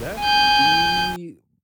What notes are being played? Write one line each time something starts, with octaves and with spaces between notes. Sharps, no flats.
G#5 G6